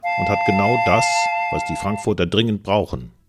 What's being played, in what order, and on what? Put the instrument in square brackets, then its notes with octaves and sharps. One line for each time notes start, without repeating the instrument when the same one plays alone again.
[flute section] F5 A5